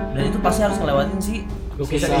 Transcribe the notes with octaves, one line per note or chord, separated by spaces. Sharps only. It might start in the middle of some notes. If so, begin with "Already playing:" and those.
Already playing: G3 A3
F#3 G#3
G3 A3
G3 A3
F#3 G#3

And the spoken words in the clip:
Dan itu pasti harus ngelewatin si Lukisan itu.